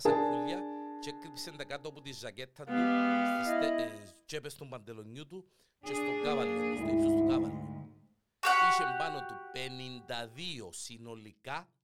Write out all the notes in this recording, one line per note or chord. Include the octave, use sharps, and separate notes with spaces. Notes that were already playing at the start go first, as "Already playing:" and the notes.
D4 G#4 A#4 A5
G#3 B3 G4 F5
E4 D#5
D4 G#4
A#3
D2 G#2 E4
F#4 G4 F#5